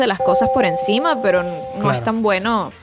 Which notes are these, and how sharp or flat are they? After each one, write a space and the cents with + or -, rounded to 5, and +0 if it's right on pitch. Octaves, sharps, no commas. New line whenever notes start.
C5 +0 G5 +0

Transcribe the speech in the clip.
de las cosas por encima, pero no es tan bueno